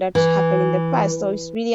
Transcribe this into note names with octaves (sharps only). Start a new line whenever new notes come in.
E3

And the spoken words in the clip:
that happened in the past. So it's really